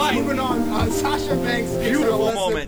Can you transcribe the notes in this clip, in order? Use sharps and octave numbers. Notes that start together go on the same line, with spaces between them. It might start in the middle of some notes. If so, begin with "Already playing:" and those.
Already playing: G2 G3 A#3 D#4
G2 G3 A#3 D#4
G2 G3 A#3 D#4
G2 G3 A#3 D#4
C3 F3 C4
C3 F3 C4
C3 F3 C4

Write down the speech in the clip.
Finally. Moving on, uh, Sasha Banks takes Beautiful Alexa moment.